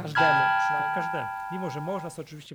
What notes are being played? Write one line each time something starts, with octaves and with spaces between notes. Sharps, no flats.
G5 A5 B5 F6 G#6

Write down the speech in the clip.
Każdemu przynajmniej. Każdemu. Mimo, że można sobie oczywiście